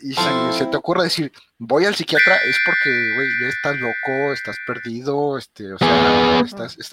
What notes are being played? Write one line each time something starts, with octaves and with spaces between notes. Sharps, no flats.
F3 C4 E4 A4 A5 C6
F#6 G6 A6 B6 C7 D7
B3 G#4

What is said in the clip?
y si se te ocurre decir, voy al psiquiatra, es porque, güey, ya estás loco, estás perdido, este, o sea, estás